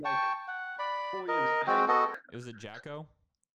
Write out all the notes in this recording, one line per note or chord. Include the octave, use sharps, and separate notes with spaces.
G5 A5 C#6
F#5
D5 B5
A#4 D#5
G#3 C4 F#4 G5
B3 F#4 A4 D#5